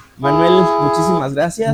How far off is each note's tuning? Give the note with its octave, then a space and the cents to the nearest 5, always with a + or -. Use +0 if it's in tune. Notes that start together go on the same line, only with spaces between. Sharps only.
E4 +15 G#4 +0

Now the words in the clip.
Manuel, muchísimas gracias.